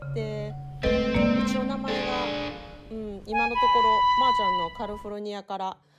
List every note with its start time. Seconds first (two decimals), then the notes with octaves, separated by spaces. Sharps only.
0.02 C#3
0.83 G#3 A3 C4 A4 B4 D#5
1.14 D3 G#3 A#3 D5
1.88 D4 G#4 A4
3.32 G#5
3.54 B5